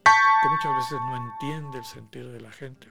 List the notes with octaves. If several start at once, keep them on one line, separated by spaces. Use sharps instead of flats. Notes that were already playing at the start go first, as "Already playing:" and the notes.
A5 C#6 G6 B6